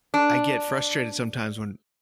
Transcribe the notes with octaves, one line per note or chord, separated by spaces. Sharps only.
D4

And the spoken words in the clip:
I get frustrated sometimes when